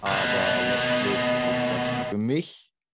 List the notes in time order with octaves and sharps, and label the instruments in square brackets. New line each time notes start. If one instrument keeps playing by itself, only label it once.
[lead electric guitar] D#2 B2